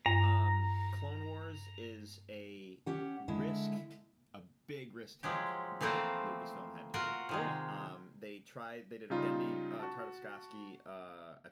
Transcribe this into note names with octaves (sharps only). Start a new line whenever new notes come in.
G2 A#5
C#4 G4 F#5
D3 G#3 E4
F3 F#3 G#3 G4
E3 F3 A3 A#3 C4
F4 F#4 A#4
C3 D#3 G#3
C#3 G3 D#4 F4
F#4 A5